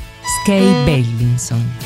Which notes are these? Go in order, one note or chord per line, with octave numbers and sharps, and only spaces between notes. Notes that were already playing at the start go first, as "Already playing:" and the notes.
B5
B3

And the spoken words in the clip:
Skay Bailinson.